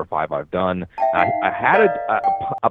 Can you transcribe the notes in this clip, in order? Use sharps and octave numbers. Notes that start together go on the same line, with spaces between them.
E5 G5 A5
D#4 F5 F#5
A4 B4 D5 D#5 F5 A#5
G5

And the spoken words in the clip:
or five I've done. I, I had a, a, a